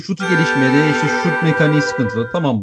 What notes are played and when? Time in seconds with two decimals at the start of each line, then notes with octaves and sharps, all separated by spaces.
0.20 B3 G4 A4 B4 F6 G6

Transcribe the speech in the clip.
şutu gelişmedi, işte şut mekaniği sıkıntılı. Tamam